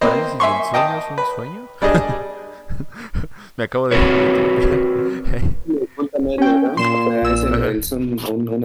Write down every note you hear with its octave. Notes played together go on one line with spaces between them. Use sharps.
A#3 C4 B4 C5 D#5
E5 G#5 C6 C#6
D#5 G5 A5 D#6
B4
G3 D4 G#4 D#5
C4 F#4 A#4 B4 C#5
C#4 G5
A#2 C6 C7 E7
A#1 E6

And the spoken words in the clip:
parálisis del sueño es un sueño? Me acabo de, de tripear. ¿no? O sea, es, un,